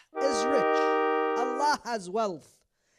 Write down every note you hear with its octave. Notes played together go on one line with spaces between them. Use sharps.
D#4 G4 A#4 D#5